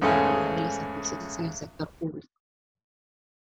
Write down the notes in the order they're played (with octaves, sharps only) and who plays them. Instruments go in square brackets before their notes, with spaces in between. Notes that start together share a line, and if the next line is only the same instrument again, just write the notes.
[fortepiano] E2 G#2 C#3 G#3 A3 C#4